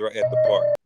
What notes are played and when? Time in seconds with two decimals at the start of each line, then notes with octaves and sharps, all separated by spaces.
0.22 B2 D#5
0.45 D5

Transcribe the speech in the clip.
right at the park.